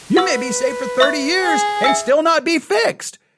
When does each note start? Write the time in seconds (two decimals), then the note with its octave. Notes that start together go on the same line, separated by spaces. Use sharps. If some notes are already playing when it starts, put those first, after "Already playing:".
0.16 B4 F#5 C#6 E6
1.00 E5 C#6 F#6
1.42 G#4
1.84 E5 G#5 E6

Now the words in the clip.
You may be saved for 30 years and still not be fixed.